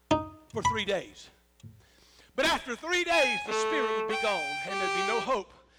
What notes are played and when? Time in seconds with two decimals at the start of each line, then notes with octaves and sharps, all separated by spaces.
0.11 D#4
0.65 B5
3.09 G#5
3.47 A3
4.11 G5
4.68 G4